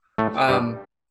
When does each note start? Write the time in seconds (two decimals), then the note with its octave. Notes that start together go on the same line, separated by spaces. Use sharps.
0.18 A2 A3
0.49 G2 G3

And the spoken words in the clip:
um,